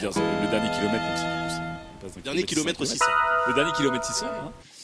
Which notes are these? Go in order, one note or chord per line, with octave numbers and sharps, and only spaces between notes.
E2 E3 G#3 E4 D#5 F5 A5
B4 E5 A#5 D#6 F6 F#6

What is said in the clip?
dire the- le dernier kilomètre, même si du coup c'est on passe d'un Dernier kilomètre à 600. Le dernier kilomètre 600, hein,